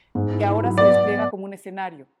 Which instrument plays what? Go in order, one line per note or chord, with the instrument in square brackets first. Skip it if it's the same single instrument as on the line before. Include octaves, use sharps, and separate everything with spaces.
[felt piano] G#2
E4
E4
F#3
[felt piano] B3 [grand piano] D5
[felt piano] B3